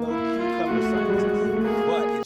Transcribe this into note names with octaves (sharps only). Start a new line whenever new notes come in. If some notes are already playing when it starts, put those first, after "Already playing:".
Already playing: A#3
E4
F4
A3 F#4
G#3
G3
G#3
A3
A3
A#3 G#4